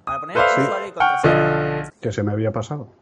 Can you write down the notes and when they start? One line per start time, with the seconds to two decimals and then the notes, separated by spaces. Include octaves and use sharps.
0.07 D#6
0.35 A4 B4 C5 D5 E5 F5
1.00 F#5 G5 C#6 F6
1.23 B1 D3 F3 D#5